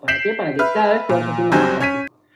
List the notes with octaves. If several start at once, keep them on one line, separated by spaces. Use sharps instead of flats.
G6 B6 C7 D7 E7 F#7
B4 E5 F6
A#2
F#1 F#3 G3 C4 G#5 G6
C#4 G#6 B6 D#7